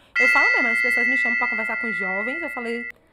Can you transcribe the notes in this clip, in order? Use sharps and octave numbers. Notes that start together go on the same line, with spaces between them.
F6 B6 C7 E7